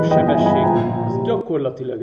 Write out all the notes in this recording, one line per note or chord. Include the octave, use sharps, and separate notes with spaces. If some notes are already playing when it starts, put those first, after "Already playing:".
Already playing: E3 G#3 B4 D#5
D#5 G5
G1
E5 G#5
G1
G#5 B5
A#1 G5 A#5
A#1
G3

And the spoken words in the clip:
sebesség az gyakorlatilag